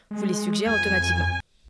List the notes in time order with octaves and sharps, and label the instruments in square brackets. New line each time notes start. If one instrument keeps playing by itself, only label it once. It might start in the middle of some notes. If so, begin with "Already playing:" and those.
[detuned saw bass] G#3
[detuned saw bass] F2 [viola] G#5